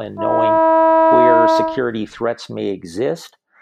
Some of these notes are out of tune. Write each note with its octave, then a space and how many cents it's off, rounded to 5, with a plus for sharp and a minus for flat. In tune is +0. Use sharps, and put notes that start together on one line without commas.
E4 -35